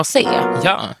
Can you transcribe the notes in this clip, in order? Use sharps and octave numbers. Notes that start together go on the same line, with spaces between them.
B1 F#3 A#3 B3 F4 A#4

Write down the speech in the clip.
att se. ja,